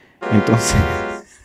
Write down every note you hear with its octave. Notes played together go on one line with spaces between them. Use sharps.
F#3 G#3 B3 F4 G4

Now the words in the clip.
Entonces,